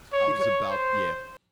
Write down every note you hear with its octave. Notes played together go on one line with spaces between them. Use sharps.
C#5
C#5
C5